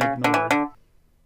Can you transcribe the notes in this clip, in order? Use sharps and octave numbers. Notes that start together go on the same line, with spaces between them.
C#3
D3
E3
D3